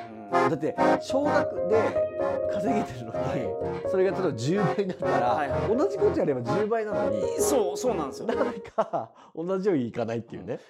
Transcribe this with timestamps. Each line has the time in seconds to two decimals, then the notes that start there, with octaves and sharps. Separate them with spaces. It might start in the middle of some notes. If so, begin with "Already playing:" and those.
Already playing: F5
0.31 C3 F3 C4 F4 G#4
0.78 G#2 D#3 F#3 C4 D#4 F5
0.93 D#5
1.10 D#5
1.25 G#2 D#3 F#3 C4 D#4 C#5
1.41 D#5
1.56 C5
1.72 G#2 F#3 C#4 F4 D#5
1.96 D#5
2.19 G#2 F#3 C#4 F4 C#5
2.31 C5
2.43 D#5
2.54 D#5
2.67 F2 C#3 F3 C4 F5
3.13 F2 C#3 F3 C4 D#5
3.29 C#5
3.45 A#4
3.61 F2 C#3 F3 A#4
3.85 C#5
4.08 F2 C#3 F3
4.55 C#3 F3 C4 F#4 C5
5.02 C#3 F3 C4 F#4 C#5
5.26 D#5
5.50 F2 C3 D#3 D#5
5.73 C#5
5.97 F2 C3 D#3
6.44 A#2 G#3 C#4
6.92 A#2 G#3 C#4 D#5
7.03 C#5
7.07 C5
7.22 A#4
7.38 D#2 D#3 F#3 G#4
7.86 D#2 D#3 F#3
8.32 A#2 G#3 D#4 G#4 A#4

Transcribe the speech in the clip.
うんだって、少額で稼げてるのに、はい それが例えば10倍になったら、はいはいはい同じことやれば10倍なのに、そう、そうなんですよな。ぜか同じようにいかないっていうね。